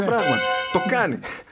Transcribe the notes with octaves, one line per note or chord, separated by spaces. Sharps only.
C5 F#5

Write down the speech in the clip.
ναι. πράγμα. Το κάνει.